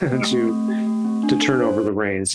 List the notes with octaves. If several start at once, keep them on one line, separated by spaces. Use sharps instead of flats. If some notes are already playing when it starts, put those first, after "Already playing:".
Already playing: G4
A3
C4
A3
G4
A3
C4
D4
A4
C5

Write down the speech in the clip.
to to turn over the reins.